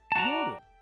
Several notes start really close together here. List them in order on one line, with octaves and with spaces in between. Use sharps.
A5 F#4 A#5 D5